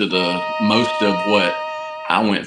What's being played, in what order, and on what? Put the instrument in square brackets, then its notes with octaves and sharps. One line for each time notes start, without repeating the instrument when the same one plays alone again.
[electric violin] D#5 A#5